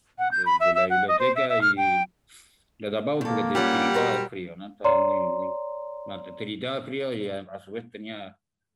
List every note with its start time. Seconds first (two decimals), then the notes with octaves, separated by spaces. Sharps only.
0.18 F#5
0.31 G6
0.45 B5
0.59 E5
0.74 E5
0.89 F#5
1.07 D#5
1.19 C5
1.35 E5
1.49 E5
1.61 F6
1.76 G5
3.21 D#3 A#3 A4
3.55 G3 C#4 F4 G4 F#5
3.94 F#4 A#4 C5
4.84 C#5 D5 A#5 C6